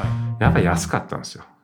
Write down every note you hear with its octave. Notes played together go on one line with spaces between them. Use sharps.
A#2
E2 E3 G3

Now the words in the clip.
やっぱり安かったんですよ